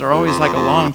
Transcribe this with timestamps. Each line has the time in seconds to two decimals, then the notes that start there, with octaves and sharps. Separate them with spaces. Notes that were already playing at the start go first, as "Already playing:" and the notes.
0.12 E2
0.26 F2
0.40 F2
0.54 F2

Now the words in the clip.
are always like a long